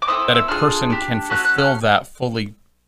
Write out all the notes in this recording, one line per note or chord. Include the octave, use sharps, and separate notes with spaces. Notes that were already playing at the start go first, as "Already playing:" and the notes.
D6
C4 E4 A4 D#6
E6
D4 F4 G#4 F6
D4 G4
A3 C#4 F#4 A4 F#6
F#6
F6